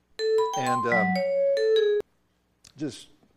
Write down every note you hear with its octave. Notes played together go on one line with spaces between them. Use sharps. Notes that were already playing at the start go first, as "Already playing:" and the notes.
A4
B5
G5
C6
F#3
C#5
A4
G#4